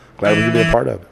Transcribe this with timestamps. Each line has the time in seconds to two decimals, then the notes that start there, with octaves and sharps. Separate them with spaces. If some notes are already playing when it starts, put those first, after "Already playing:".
0.25 E3
0.55 E3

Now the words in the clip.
glad we could be a part of it.